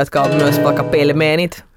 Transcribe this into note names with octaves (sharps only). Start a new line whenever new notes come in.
G#3
E3
D4
B2
D#3